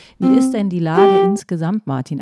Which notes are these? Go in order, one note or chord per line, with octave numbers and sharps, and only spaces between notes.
C4
G4